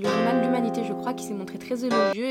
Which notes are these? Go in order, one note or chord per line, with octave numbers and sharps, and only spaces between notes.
F3 G#3 C4 G4
G3 D4 G4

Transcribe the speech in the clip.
le journal L'Humanité, je crois, qui s'est montré très élogieux